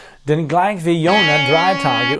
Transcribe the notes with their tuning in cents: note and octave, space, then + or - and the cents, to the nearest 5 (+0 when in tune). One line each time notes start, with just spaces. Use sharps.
C#4 +10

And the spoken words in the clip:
Denn gleich wie Jona drei Tage